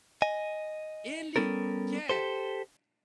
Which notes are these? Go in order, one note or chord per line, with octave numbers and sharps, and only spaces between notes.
D#5 G#5
G3 B3 C#4 A4 A#4
G4 A4 C5